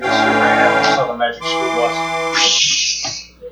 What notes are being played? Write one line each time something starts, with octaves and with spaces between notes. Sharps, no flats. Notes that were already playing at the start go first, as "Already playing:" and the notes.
A2 D3 E3 C#4 F5 G5
E3 C6 D6